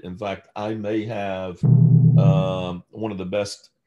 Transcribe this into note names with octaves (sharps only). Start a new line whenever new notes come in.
B2 D#3 E3 G3